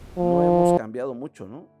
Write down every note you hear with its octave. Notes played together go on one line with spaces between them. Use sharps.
F3